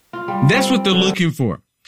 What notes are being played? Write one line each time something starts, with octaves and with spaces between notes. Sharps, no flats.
F4
G3
C4
D3